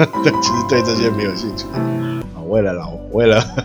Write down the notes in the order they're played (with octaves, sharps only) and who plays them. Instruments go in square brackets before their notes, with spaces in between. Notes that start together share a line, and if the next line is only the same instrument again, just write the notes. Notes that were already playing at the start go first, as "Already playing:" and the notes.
[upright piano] A2 G3 C4 B5
B5
C6
B5
C5
A2 G3 C4
C3 E3 A3